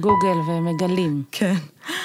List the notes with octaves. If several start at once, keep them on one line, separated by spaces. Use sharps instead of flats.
B5